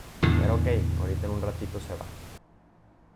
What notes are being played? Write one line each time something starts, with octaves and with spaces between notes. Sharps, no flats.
E2 A2 D3